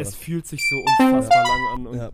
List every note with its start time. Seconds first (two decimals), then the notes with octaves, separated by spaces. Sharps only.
0.58 D7
0.87 A5
0.99 C4
1.31 F5
1.45 B5